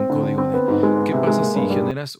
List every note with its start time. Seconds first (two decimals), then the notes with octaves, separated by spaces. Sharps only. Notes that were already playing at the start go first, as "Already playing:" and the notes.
Already playing: C4
0.10 D3
0.23 D3
0.38 C4
0.54 B3
0.68 G#2
0.83 G#3
0.97 B3
1.12 C3
1.27 G#3
1.41 A#3
1.55 G2
1.70 G3